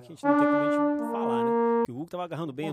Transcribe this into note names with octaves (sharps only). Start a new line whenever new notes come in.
D4
A#3